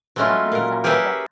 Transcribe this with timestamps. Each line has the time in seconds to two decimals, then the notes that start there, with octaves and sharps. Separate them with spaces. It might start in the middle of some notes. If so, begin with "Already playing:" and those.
0.16 F#3 G#3 A3 C#4 E4 F4
0.52 A#2 A#4
0.84 G4 G#4 A#4 B4 C#5 E5